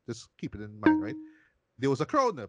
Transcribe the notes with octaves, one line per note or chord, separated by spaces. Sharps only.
D#4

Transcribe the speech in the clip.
Just keep it in mind, right? There was a crowd there.